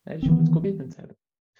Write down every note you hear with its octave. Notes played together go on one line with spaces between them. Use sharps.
D#3 E3 B3 C4